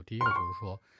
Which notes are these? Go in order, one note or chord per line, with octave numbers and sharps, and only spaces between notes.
C6
F6
C#6
C6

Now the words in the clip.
第一个就是说，